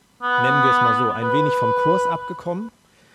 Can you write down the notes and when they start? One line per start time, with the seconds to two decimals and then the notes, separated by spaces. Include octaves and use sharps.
0.23 B3
1.22 B4